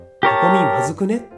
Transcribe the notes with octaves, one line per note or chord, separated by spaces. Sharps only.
G4 A#4 C#5 A5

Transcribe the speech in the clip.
ココミまずくね？